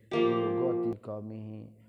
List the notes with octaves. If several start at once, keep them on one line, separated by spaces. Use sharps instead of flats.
F3 A#3 G4